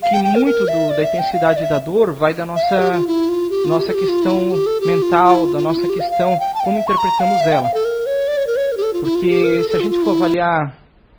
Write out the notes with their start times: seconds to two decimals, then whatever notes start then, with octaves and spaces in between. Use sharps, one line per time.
0.03 F5
0.14 G5
0.24 G5
0.35 A#4
0.46 A#4
0.68 E5
0.90 D5
1.04 E5
1.19 G5
1.33 F5
1.48 E5
1.56 D5
1.62 E5
2.56 E5
2.63 F5
2.78 G4
2.92 F4
3.07 E4
3.29 F4
3.50 G4
3.65 F4
3.79 G4
3.88 A4
3.94 G4
4.08 F4
4.23 E4
4.37 F4
4.52 G4
4.66 A4
4.81 G4
5.02 F4
5.24 F4
5.35 E4
5.45 F4
5.57 F4
5.67 E4
5.79 F4
5.89 G4
6.00 F5
6.11 F5
6.20 E5
6.25 F5
6.40 G5
6.54 A5
6.60 G5
6.65 F5
6.76 E5
6.87 C#6
6.98 A#5
7.20 F5
7.41 E5
7.52 G5
7.63 F5
7.74 A4
7.85 A#4
8.06 C#5
8.28 D5
8.37 C#5
8.47 A#4
8.56 C#5
8.72 A#4
8.77 G4
8.83 A4
8.93 F4
9.04 E4
9.15 F4
9.29 G4
9.44 A#4
9.58 A4
9.70 A4
9.80 F4
9.91 F4
10.02 E4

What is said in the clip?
que muito do, da intensidade da dor vai da nossa, nossa questão mental, da nossa questão como interpretamos ela. Porque se a gente for avaliar,